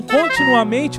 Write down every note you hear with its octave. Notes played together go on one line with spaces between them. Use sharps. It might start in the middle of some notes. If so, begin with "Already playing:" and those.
A4
G#4
E5
C5
A#5